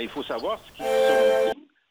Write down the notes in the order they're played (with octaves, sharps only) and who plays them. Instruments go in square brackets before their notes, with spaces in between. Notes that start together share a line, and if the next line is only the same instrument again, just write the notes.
[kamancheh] A3 G5 [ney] C5